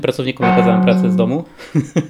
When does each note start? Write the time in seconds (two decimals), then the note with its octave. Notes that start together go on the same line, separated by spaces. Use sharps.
0.42 F#3 C5 F#5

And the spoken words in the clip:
pracownikom nakazałem pracę z domu,